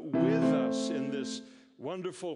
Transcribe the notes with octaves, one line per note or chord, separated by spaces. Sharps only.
C3 E3
A3 C4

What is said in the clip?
with us in this wonderful